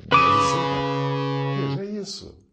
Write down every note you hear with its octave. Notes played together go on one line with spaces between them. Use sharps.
C#3 B4 D6 D#6